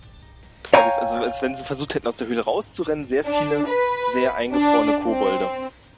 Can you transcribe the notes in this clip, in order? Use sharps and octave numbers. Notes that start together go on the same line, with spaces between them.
C#5 F5 G5 G#5 A#5
D4
B4
D4
C4